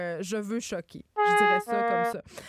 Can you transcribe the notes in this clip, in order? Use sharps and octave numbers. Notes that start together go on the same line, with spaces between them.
G#4
A#3